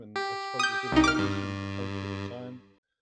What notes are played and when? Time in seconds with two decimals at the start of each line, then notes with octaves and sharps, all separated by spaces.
0.16 G4
0.59 D#6 G6
0.92 C2 D#4
1.04 D6 F6
1.19 G2